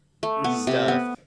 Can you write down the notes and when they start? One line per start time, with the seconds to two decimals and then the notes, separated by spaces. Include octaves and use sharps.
0.23 A3
0.44 B3
0.67 C3
0.88 B3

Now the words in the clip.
Mm-hmm. stuff.